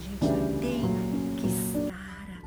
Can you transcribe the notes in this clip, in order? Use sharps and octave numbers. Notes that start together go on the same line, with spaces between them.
D2 C#3 E3 G3 D4
A#2 F#3
C#4
A#2 F#3
D4